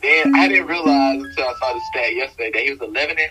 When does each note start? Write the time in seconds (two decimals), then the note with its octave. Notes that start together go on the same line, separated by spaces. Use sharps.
0.11 E6
0.25 C#4
0.52 B4
0.86 C#4
1.24 G#6
1.47 E6
1.63 A5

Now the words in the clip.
Dan, I didn't realize until I saw the stat yesterday that he was 11 and